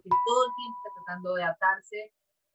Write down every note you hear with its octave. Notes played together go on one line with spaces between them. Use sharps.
B5